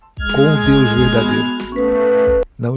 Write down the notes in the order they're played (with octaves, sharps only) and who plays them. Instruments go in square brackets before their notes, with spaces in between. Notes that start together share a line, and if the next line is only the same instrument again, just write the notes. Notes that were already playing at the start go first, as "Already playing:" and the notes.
[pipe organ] G#3 F6 G#6
[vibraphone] B3 F#4
[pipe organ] A3 [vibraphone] C#4 B4